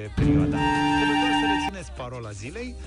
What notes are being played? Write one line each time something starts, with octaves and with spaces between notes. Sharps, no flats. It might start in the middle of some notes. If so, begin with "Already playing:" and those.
D3 D4
G5 A5 A#5